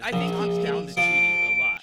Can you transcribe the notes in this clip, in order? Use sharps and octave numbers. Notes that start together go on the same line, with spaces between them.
A#1
F3 D7